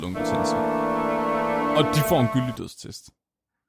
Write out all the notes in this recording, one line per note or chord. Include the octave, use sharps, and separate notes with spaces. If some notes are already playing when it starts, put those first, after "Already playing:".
E3 A3 A#3 D4